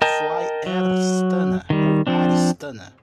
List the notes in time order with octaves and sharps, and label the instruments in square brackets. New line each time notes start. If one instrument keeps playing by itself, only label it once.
[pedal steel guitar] A#4 D#5 G5 A5
F#3
D#3 G3
F3 C4 D4